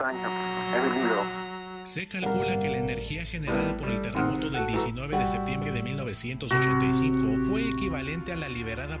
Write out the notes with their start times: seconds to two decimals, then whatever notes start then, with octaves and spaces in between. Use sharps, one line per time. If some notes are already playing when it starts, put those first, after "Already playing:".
0.12 F#3 A#5
2.22 G1 C3 G3 A#3 A#4 F#5
3.47 A2 G3 A#3 B3 E4
3.83 G3 A3
4.15 G#2 C3 D#3 F#5 C6 F6
4.54 F#4 A4 F#5
4.73 E3 A3 F#4 A#5 E6
5.12 G3 F#4
6.50 C3 F#4